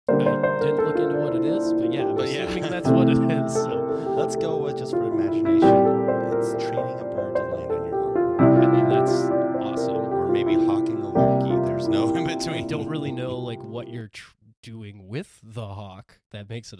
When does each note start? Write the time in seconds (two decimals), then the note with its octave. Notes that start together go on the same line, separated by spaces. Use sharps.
0.08 D3 G3 A#3 C5
0.26 C5
0.43 C5
0.61 A#4
0.78 A4
0.95 F4
1.13 D4
1.30 E4
1.47 D4
1.64 E4
1.82 F4
1.99 G4
2.16 A4
2.85 C3 E3 A3 C4
3.55 A4
3.72 A#4
3.89 A4
4.06 G4
4.17 A4
4.27 G4
4.38 A4
4.48 G4
4.58 A4
4.68 G4
4.93 F4
5.11 E4
5.28 E4
5.45 E4
5.62 A#2 G3 C4 G4
5.85 A4
6.08 C5
6.32 A#4
6.54 A#4
6.77 C5
7.00 D5
7.18 C5
7.35 C5
7.52 C5
7.70 A4
7.92 G4
8.15 F4
8.39 C3 G3 C4 E4
8.56 F4
8.73 F4
8.91 G4
9.08 F4
9.31 D5
9.54 C5
9.77 A#4
9.94 A4
10.11 G4
10.29 F4
10.46 E4
11.15 C3 G3 A#3 G4
11.50 F4
11.84 E4